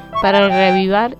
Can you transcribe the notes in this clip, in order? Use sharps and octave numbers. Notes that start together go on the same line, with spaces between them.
C#6
A#5
A5
F6
G5